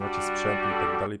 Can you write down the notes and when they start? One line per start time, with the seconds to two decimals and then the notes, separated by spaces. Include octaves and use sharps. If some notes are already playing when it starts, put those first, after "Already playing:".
Already playing: G3 D4 F#4
0.67 A4